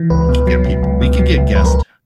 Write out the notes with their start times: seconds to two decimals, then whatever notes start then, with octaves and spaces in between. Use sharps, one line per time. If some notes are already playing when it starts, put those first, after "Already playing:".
Already playing: E3
0.10 C#2 B4
0.29 B2
0.47 F#3
0.65 C#2
0.83 C#2
1.01 B2
1.19 F#3
1.38 C#2
1.55 F2 B4
1.65 A#4